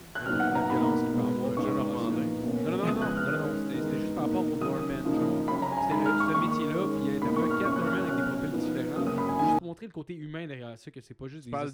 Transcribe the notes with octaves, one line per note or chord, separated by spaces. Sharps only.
F#6
A#2 F#3 B3 D#4 F6
F#5
A#5
B2 A#3 D#4 B5
B2 G#3 B3
C#3 G#3 B3 D#4 C#6
A#2 F3 B3 D#4
B2 A#3 C#4
C#3 F3 G#3 B3 D#6
F#6
F6
D#3 G#3 C#4
D#3 G#3 B3 D#4
B2 A#3 D#4
D#3 F#3 C#4 D#6
C#3 F3 A#3 D#4
C#3 F#3 C#4 B5
A#5
G#5
A#5
D#3 G#3 D#4 B5
F6
C#6
D#3 A#3 D#4 C#6
D#3 G#3 C#4
B2 A#3 D#4 B5
C#6
F6
C#3 F3 A#3 C#4 C#6
F#6
F6
F#6
F6
B2 F#3 C#4 F6
F3 B3 D#4
C#3 F#3 A#3 C#4 D#6
D#6
B5
G#5
D#3 A#3 D#4 G#5